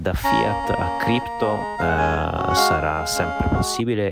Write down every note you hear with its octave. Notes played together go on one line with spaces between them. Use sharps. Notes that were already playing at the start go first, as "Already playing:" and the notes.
C#4 A#5
A#3
A#3
C#4
A#3
A#3
G#3
G#3
G#3 F5
F#5
C#4 G#5
C#4
F#4
F#5
G#3 F5
G#3
G#3
C#4
G#3
F#4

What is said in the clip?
da fiat a cripto eh, sarà sempre possibile